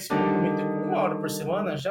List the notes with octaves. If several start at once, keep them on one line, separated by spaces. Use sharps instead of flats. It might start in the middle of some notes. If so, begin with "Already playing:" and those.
D3 D#3 G3 D4 D#4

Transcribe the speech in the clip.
se comprometer com uma hora por semana, já